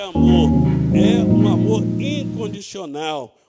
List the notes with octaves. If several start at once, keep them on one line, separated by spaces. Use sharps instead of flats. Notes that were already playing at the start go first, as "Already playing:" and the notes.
D#2 D#3 A#3 C#4
C3 D#3 F#3
G#2 F#3 C4 D#4 F#4
A#2 F3 G#3 D#4